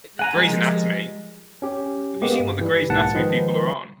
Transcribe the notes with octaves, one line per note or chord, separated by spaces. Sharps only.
F#5 G#5 A#5
F3 G3 G#3 A#4
C#4 G4
G#3 A#3 B3 G4
G2
E3 G3
B1 G#2 A#3 F#5 A5
D#3 F3 G#3 G#4 B4 G5